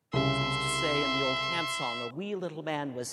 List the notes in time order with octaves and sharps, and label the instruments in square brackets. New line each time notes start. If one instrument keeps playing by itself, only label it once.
[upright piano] C2 C#3 [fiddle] E5 [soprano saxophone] C6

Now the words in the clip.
As we used to say in the old camp song, a wee little man was